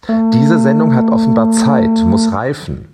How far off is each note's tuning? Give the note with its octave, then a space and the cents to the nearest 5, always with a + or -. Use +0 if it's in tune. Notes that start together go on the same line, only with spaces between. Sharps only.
A3 +35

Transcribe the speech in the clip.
diese Sendung hat offenbar Zeit, muss reifen,